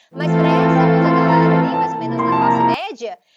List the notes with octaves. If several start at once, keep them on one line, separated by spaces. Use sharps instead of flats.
E3 A3 C4 F4 A4
A5
G5
C6
A#5
A5
A5
C3 F3 A#3 E4
C6
A5
A#5
A#5